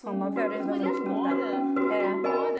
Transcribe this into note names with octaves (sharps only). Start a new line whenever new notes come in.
C#4
F#4 B4
C#4
F#4 B4
C#4
F#4 B4
C#4
F#4 B4
F#4
A#4 D#5 G#5 B5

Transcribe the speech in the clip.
São 9 horas da noite, não dá. agora. É. agora.